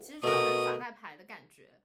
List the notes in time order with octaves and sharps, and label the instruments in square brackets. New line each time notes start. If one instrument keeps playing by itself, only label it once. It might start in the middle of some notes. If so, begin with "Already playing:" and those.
[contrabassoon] B2 [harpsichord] A3 A#4 [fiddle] D#6